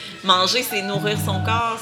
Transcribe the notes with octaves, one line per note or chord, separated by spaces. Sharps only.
F#5
D#3
G2
F#5